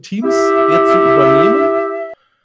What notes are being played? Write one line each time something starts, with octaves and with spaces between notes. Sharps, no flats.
E4 G4 E5